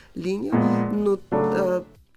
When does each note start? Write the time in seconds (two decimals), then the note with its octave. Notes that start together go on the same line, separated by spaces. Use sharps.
0.52 A#2 F3 G#3 B3
1.32 C#3 F#3 A3 D4